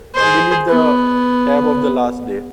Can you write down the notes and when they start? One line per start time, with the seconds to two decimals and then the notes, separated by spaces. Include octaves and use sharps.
0.15 G#4 C5
0.69 B3